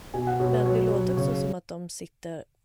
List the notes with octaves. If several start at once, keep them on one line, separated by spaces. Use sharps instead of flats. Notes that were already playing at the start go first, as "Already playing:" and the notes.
B2 G#5
F#5
B2 C#5
B4
F#3 C#5
F#3
C#3 C#5